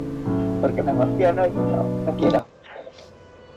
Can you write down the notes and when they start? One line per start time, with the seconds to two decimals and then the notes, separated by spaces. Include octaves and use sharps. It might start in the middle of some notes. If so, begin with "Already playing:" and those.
Already playing: C#3 E3 A3 D4
0.25 A2 F#3 C#4 E4
0.90 B2 A3 C#4 E4
1.55 B2 F#3 B3 D4
2.20 E3 B3 D4